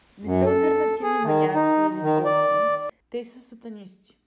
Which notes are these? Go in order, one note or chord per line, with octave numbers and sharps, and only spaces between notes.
F#2
A4
G#4
D#3
D#4
D#3
D5